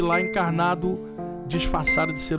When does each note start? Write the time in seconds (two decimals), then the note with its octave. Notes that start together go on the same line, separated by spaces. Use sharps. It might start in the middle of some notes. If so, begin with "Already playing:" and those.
Already playing: A3
0.12 A3 C7
0.47 D3
0.82 A3
1.18 F3
1.53 C4
1.87 C4 C7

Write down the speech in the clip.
lá encarnado, disfarçado de ser